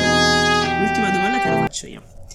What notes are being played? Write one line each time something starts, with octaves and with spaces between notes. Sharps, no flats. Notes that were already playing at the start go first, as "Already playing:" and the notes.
Already playing: E2 B2 G#3 C4 D#4 G#4
G4
C3 E3 A3